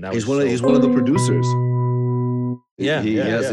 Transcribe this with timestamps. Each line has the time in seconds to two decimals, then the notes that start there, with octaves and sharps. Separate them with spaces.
0.64 B3 C5
1.16 B2 B5